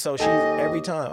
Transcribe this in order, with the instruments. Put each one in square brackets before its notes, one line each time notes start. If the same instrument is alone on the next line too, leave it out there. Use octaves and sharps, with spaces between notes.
[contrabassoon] D#2 [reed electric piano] A4 G5 G#5 [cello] D#5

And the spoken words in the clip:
so she's every time,